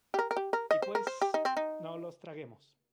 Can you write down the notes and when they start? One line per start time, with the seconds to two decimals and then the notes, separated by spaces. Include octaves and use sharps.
0.14 G4
0.19 A#4
0.31 A#4
0.37 G4
0.53 A#4
0.71 D#5
0.82 C5
0.95 A#4
1.07 C5
1.22 G4
1.34 D#4
1.45 C4
1.57 D#4